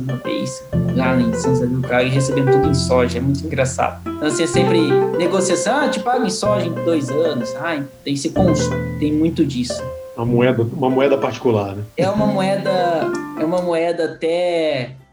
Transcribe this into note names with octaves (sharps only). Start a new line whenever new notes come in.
D5
C5
E2 C3 F3 A3 D5
D5
C5
C5
B4
A4
D5
D5
C5
B4
G4
F2 C3 F3 E4
E4
F4
C3 G3 C4 G4
A4
F4
G4
A4
B4
D5
C5
C5
B4
C5
A4
B2 G3 B3 C5
D5
C5
D5
C5
D5
C5
E2 B2 A3 D4 D5
C5
B4
B4
D5
C5
C3 G3 C4
B4
F4
E4
D5
D3 G3 C4 C5
C5
B4
F4
D4
E4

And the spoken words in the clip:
uma vez, lá em São José do Carmo e recebendo tudo em soja, é muito engraçado. Então, assim, é sempre negociação, ah, te pago em soja em dois anos, ah, tem, você cons tem muito disso. Uma moeda, uma moeda particular, né? É uma moeda, é uma moeda até,